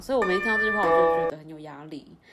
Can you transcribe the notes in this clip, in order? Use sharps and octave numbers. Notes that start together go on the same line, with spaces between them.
D5
E3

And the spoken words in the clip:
所以我每一听到这句话，我就觉得很有压力，